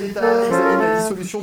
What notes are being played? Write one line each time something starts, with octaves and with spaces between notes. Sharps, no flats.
A#3 A4
C#4 F4 A4 C5
A#4
A3 A4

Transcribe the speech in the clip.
d'État examine la dissolution